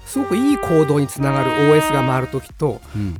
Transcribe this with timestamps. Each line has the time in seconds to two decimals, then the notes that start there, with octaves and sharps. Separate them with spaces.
0.14 G4
1.21 D#4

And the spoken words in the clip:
すごくいい行動につながる OS が回るときとうん。